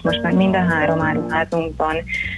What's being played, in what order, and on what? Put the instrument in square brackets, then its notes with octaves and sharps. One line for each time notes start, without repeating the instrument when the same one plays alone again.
[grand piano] A#3 [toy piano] D5
[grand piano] A#3
F#2
B3
[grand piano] D4 [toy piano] D5
[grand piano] A#2 [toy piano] A#4
[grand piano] F3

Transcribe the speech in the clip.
most már mind a három áruházunkban